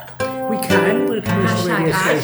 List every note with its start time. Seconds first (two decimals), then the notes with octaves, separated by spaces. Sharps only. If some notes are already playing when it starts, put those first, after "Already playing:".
0.20 C4
0.70 D4 G4 B4
1.26 A2 F3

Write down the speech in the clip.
we can. We're a commercial Hashtag radio ad.